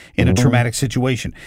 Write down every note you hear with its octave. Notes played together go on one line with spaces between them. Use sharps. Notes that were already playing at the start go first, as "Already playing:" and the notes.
F2
F#2
B2
A#2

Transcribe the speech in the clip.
in a traumatic situation.